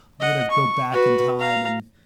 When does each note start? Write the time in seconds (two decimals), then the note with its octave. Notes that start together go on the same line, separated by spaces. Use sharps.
0.20 D#5 F#5
0.51 C#6
0.92 F#4 B4
1.39 F5 A#5